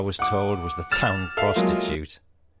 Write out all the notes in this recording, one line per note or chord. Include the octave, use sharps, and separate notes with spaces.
F#5 D6
F6 A6 E7
A4 E5 F5
F#3 G#3 A#3 F4